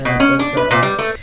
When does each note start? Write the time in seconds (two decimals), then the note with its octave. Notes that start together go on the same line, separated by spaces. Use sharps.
0.05 B2
0.20 C#4
0.39 D4
0.57 B4
0.71 A#2
0.83 G3
0.99 A3